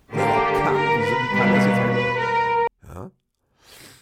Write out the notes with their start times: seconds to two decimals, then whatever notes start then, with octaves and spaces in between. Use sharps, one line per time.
0.13 D3 A#3 G4
0.73 A#4
1.01 B4
1.31 B2 G3 A#3
1.90 B4
2.19 A#4